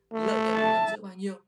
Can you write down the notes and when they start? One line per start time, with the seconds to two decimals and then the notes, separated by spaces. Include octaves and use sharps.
0.13 A3
0.54 E5 A5